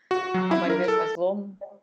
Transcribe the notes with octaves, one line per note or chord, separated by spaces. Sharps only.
F#4
F#3
E4
A#4
A4